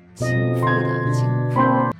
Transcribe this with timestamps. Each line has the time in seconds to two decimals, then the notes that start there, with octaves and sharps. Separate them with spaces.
0.20 F2 B2 D#5
0.62 D3 C6 G#6
1.05 B2 D4
1.56 A#3 C4 D4 B5 C6 G6